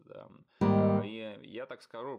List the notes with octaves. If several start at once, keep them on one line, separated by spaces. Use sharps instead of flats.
G#2 D#3 G3 A#3